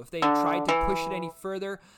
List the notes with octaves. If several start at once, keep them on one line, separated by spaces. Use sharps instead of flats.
D3
E3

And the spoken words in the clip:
If they tried to push it any further,